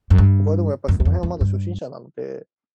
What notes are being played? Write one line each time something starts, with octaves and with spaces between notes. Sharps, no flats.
F#2
G2
F#2
E2
F2
F2
G2